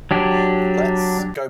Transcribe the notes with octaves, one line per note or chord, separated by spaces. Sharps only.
F#3 D4 G4